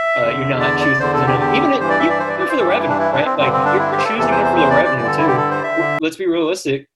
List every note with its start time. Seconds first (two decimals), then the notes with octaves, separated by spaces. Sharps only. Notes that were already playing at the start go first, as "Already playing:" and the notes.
Already playing: E5
0.21 E2 D3
0.60 D5
0.80 D5
1.00 E2 D3 C5
1.14 A4
1.27 G4
1.40 G4
1.80 G2 E3 C5
1.90 D5
1.99 E5
2.09 D5
2.20 C5
2.29 D5
2.40 D5
2.49 C5
2.59 G2 E3 A4
2.69 G4
2.79 E4
2.89 D4
2.99 E4
3.13 D4
3.25 C4
3.38 G2 D3 C4
3.53 C4
3.65 D4
3.79 E4
3.91 G4
3.98 C5
4.05 A4
4.18 E2 C3 E3 A4
4.32 C5
4.44 C5
4.57 C5
4.71 D5
4.85 D5
4.97 G2 D3 D5
5.07 A4
5.18 E4
5.28 G4
5.38 A4
5.51 C5
5.64 E5
5.79 D3